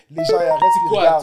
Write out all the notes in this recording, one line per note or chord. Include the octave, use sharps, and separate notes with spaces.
E5
A4
C5
A#5
A#5